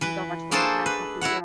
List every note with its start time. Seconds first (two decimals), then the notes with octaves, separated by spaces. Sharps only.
0.01 E3 B4
0.51 A3 A#3 D4 G#4 A4 C5
0.86 B4
1.21 E4 F#4 C#5 F#5